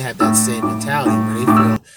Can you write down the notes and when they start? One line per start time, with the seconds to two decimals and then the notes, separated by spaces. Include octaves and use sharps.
0.20 A2 E6
0.62 A2 D6
1.05 A2
1.47 A2 D6
1.57 E6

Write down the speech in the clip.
have that same mentality where they feel